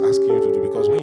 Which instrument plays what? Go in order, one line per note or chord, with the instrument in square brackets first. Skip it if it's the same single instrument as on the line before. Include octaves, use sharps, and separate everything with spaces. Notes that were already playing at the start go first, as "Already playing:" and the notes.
Already playing: [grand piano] C#4 G4
A4
G#4